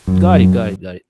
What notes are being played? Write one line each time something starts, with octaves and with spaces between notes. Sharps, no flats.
F#2